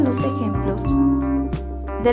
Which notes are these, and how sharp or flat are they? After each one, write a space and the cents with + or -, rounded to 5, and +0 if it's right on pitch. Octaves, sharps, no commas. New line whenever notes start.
C#4 +40
C#4 -5